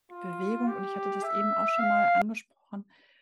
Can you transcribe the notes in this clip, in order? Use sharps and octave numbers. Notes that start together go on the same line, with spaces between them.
F4
G4
E5
F5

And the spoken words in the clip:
Bewegung, und ich hatte das eben auch schon mal angesprochen,